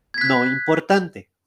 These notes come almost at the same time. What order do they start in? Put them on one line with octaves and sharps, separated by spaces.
G#6 B6 F#6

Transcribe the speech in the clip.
no importante.